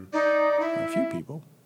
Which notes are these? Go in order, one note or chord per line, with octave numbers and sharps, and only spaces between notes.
D#4 D5
E4 E5